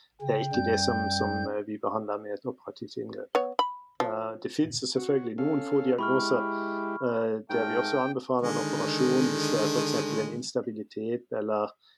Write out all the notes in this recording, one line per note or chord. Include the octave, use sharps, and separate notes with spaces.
C#3 G5
F#2 G3 G6
B3 C#5
B5
F3
F#4
C#4 A4 F5
G#3 E4 G4 B5 C#6 F6
G#2 A3 A#4 G5
D3 D#3 G#3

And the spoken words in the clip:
er ikke det som, som, eh, vi behandler med et operativt inngrep. Uh, det finnes selvfølgelig noen få diagnoser uh, der vi også anbefaler en operasjon hvis det er f.eks. en instabilitet eller